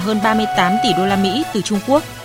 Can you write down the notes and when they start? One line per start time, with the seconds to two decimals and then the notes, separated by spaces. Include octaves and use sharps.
0.16 F#5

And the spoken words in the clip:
hơn 38 tỷ đô la Mỹ từ Trung Quốc,